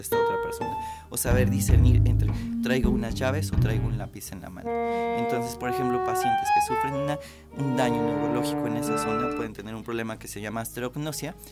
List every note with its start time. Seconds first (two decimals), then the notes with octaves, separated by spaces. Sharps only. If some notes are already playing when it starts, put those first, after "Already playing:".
0.12 A#4
0.61 A5
1.26 G2 A#2
1.69 G#1 D2
2.28 A#3
2.84 G#3
3.10 G2
3.53 F1 A#2
4.63 A#3
5.55 F#4
6.22 G5
6.45 G#5
6.68 A4
6.92 C#5
7.53 D3 A#4
8.86 A3 D4 E6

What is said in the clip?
esta otra persona. O saber discernir entre traigo unas llaves o traigo un lápiz en la mano. Entonces, por ejemplo, pacientes que sufren una, un daño neurológico en esa zona pueden tener un problema que se llama asterognosia,